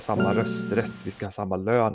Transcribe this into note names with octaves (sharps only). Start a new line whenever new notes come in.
B2 F#3 G3 A3 F6